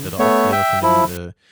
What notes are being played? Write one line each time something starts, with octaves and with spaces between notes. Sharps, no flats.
A3 B3 C#5
E5 G5
F3 E4